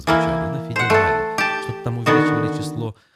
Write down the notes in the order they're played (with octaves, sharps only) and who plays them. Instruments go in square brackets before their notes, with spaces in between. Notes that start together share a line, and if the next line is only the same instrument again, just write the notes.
[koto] E3 A#3 E4
C5 F#5
A3 A4
G4 A5
D3 D#3 B3 F#4